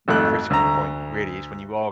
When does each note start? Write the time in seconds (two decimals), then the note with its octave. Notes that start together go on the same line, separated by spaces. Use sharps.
0.08 G#1 F2 A3 F#6
0.50 D2 A#5